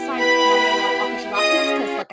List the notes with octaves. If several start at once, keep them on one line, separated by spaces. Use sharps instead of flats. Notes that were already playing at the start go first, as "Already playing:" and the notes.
Already playing: B3 E4 G4
B4 B5
C#4 F4 G#4 D#5 D#6